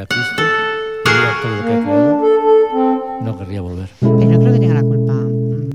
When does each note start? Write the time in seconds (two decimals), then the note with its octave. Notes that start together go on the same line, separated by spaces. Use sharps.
0.11 F#5
0.38 A4
1.05 F#4 G#4 A#4 F5 F#5
1.59 A#3
1.84 D4
2.21 A4
2.44 A4
2.72 C4
4.02 B2 G#3 C#4 E4 A4